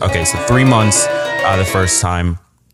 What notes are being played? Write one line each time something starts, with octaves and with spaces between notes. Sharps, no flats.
C#4
E4
D3
F3
C#4
E4
D3
E4
A#4
C#5
A3
E4
A#4